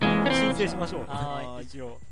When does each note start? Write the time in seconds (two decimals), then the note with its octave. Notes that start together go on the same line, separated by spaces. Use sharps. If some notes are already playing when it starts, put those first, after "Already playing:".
0.02 F1 F2 E3 G#3 A#3
0.26 C#4
0.30 C4